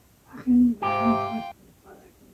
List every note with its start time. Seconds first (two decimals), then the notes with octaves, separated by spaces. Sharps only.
0.82 G#2 C3 F4 G4 G5